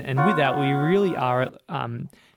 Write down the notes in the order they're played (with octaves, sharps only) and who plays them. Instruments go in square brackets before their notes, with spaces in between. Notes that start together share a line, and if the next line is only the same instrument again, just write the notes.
[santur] B3 F4 C#5 F#5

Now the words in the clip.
And with that, we really are um,